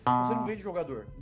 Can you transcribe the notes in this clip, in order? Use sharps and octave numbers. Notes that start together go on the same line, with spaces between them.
B2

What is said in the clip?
você não vende jogador.